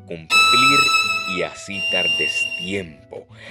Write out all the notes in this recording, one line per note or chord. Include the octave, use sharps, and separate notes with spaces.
E6
F7